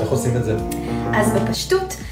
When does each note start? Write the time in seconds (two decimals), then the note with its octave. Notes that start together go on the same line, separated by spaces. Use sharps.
0.12 A#3
0.31 D3
0.50 F3
0.68 D3
0.88 A#2
1.06 A#2
1.26 A3